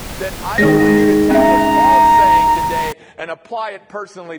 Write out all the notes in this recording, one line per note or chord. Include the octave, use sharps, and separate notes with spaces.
D#3 G#3 A#6
C#4 E5 A#5